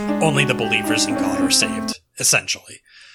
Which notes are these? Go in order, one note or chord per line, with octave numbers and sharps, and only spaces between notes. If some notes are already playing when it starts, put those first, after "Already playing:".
Already playing: G#3
D4
F#4
G4
D#4
D4
C4
C#4
C#4
C4
A3